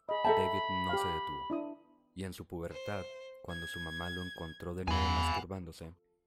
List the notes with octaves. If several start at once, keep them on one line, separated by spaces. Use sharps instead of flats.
G#4 D#5 B5
A4 E5 G5 A5 A#5
G4 F5
D4 E4 D#6
C5
G#6
E2 F5 F#5 G#5 B5